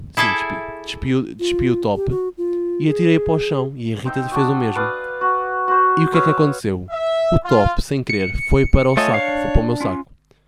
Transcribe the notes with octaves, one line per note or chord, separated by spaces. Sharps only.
E4 G#4 A4 D5 E5
F4
G4
F#4
F4
G#4
C4 D#4 E5 G5
D4 F#4
B4 D5 F5 D#6
F#4
F#4 C5
B4 C#5 E5 F5
E5
F4
C#7
A3 F4 C#5 D#5 G#5 A5
D4 F5
C#4 F4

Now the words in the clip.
sim, despi, despi, despi o top e atirei para o chão. E a Rita fez o mesmo. E o que é que aconteceu? O top, sem querer, foi para o saco, foi para o meu saco.